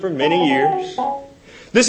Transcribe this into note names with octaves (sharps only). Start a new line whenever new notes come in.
D4
C#4
B3
C#4
G4
F#4
B3
C#4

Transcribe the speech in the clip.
for many years. This